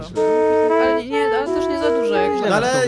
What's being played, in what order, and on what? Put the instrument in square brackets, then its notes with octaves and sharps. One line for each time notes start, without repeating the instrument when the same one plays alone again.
[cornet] D#4 [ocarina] A4
[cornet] E4
A4
[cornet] E4 [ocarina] F#4
[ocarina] A#4
[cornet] G#4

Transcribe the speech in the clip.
tak nie Ale nie, nie, ale też nie za dużo. No, Jak. No ale